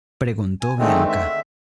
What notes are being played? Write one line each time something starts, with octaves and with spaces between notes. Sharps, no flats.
G#5
D3 D#3 G#3 A3 C4
E5